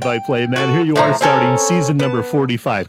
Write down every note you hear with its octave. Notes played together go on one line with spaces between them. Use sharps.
G5
F#4 G#4 A4
A2 F3 A#5
C4 C#4 A4 A#4
B3 A5